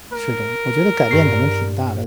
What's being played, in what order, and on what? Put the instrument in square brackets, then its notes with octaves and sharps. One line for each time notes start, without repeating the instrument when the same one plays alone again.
[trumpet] A#4
[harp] G2 C7